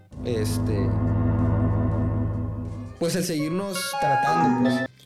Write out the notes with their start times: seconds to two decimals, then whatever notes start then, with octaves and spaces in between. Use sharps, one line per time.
0.14 G#1 E2
3.39 C#5
3.75 C#5 F6
3.93 G#5
4.26 B3 G4 G#4
4.40 B2 A#4
4.65 C4 E5 A6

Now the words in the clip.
Este. Pues el seguirnos tratando, pues.